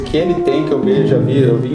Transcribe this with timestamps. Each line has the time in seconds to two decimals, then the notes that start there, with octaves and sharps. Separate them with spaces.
0.20 F4
0.37 F4
0.54 D#4
0.71 C4
0.83 G#3
0.96 D#3
1.09 C3
1.21 A#2
1.38 C3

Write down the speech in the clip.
que ele tem que eu vejo, já vi, eu vi